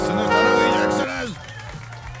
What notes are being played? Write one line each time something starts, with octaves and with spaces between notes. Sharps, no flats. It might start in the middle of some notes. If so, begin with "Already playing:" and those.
Already playing: G#2 F#3
A#4